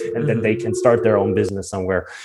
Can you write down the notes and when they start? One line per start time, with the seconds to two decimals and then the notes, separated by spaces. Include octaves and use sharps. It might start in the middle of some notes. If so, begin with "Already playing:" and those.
Already playing: F4 A4 A#4
0.39 F4
0.62 F#4
0.85 A4
1.08 A#4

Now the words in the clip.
and mm-hmm. then they mm-hmm. can start their own business somewhere